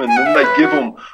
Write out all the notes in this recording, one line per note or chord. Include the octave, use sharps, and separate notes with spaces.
G#5
F#5
E5
C#5
B4
F#4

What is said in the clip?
and then they give them